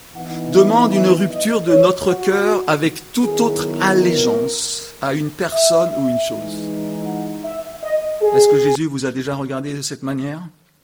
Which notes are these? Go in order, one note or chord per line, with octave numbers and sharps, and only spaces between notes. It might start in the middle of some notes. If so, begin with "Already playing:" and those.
E3 B3 D#4 F#5
E5
E5
D#5
C#5
F#4
D#3 F#3 B3 E4 G#4
A#4
E5
E3 G#3 D#4
F#5
E5
D#5
G#4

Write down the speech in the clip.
demande une rupture de notre cœur avec toute autre allégeance à une personne ou une chose. Est-ce que Jésus vous a déjà regardé de cette manière?